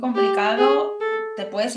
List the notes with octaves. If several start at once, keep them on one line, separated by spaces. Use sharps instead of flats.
G4
G#4
A4